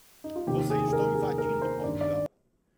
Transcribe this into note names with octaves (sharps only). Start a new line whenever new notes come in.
D#4
F4
F1 D#2 D#3 G4
G#4
G#4
A#4
G#4
A#4
C5
G#1 G2 D#3 D5
D5